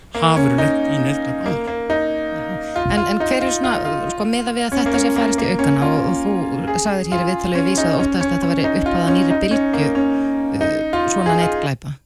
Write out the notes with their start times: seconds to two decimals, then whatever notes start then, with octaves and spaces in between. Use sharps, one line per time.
0.15 A#3
0.36 C#4
0.58 D#4
1.46 A#3
1.67 A#3
1.90 D#4
2.76 F4
2.97 F4
3.20 D#4
3.41 F4
3.64 F4
3.85 F4
4.72 C#4
4.86 A#3
4.93 C#4
5.16 A#3
5.38 A#3
5.59 C#4
5.82 F4
6.68 G#4
7.12 F4
7.55 C#4
7.78 D#4
8.00 C#4
8.21 C#4
8.42 C#4
8.64 D#4
8.86 F4
9.07 C#4
9.30 D#4
9.51 C#4
9.73 A#3
9.95 C#4
10.61 D#4
10.93 F4
11.26 G#4
11.42 F4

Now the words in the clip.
hafur lend í netglæf áður Já, en, en hver er svona, sko, meða við að þetta sé að færist í aukana og, og þú sagðir hér í viðtalið að vísa að óttast að þetta veri upphæða nýri bylgu uh, svona neittglæpa?